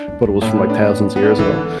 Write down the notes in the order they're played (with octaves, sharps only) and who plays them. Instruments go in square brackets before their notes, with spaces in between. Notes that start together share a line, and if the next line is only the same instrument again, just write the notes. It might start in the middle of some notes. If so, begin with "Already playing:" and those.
Already playing: [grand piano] D4
[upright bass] E2
F#2
A2
[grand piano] B3
D4
B3
B3
D4
B3
[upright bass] E2 [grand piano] E3
[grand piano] D3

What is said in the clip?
but it was from like thousands of years ago